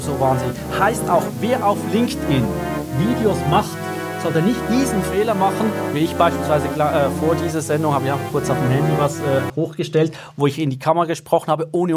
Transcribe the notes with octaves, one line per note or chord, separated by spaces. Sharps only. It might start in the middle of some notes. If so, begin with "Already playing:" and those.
Already playing: E2 B2 F#3
C4 D4
D2 C3 D#3 F#3 G3 A3
F#3 G#3
G#2 E3 A3 B3
A3 B3
D2 D3 F3 C#4 D#4
D#4 F4
E2 C3 F3 D#4 F4
F4 G4
G#2 E3 E4 F#4
D#2 D#3 F#3
G#2 D#3 F#3 D4 E4
F2 C#3 F3 C4 D4
F2 D3 F3 C#4 D#4
D#4 F4
G#2 E3
F4 G4
D#2 D#3 F#3 E4 F#4
F4 G4
G2 E3 E4 F#4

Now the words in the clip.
so wahnsinnig. Heißt auch, wer auf LinkedIn Videos macht, sollte nicht diesen Fehler machen, wie ich beispielsweise äh, vor dieser Sendung habe ich einfach kurz auf dem Handy was äh, hochgestellt, wo ich in die Kamera gesprochen habe, ohne